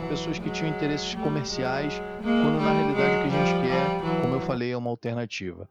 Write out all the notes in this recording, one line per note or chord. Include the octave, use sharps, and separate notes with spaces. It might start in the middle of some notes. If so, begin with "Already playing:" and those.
Already playing: E3 F#3
F#3 G#3
G3 A3
F#3 G#3
G#3 A#3
G3 A3
F#3 G#3
F3 G3
F3 G3
E3 F#3